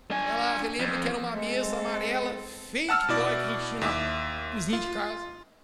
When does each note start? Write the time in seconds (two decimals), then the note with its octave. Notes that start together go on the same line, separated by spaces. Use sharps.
0.11 D4 G#5
0.79 F2
1.33 G#3 C4 A4
2.89 F#5 A5 E6 F6
3.08 B2 E4 D5
3.81 D#2 E5 D6
4.73 F4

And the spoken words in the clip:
ela relembra que era uma mesa amarela, feia que dói, que a gente tinha na cozinha de casa.